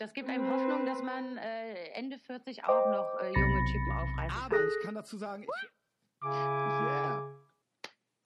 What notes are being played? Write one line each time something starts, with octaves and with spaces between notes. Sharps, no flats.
C4 B4
C5 D#5 G5 D6
B1 C3 B5 A6 A#6 C#7
G#4 A4 D#6 F#6 A#6
C#3 E4 G#5 D6